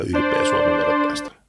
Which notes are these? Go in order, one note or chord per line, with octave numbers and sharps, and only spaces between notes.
D4 C5 D5